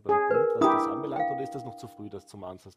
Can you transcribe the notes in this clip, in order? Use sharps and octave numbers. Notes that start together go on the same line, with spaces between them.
G#4
A#4 B4
D4 E4 G4 A#5 D#6
F5 G5